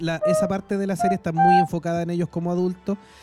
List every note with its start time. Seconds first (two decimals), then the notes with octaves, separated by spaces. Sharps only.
0.22 D#5
1.00 F5
1.38 G5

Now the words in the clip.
esa parte de la serie está muy enfocada en ellos como adultos.